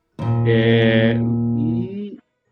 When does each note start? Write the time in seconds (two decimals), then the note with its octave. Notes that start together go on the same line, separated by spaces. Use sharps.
0.19 D#2 A#2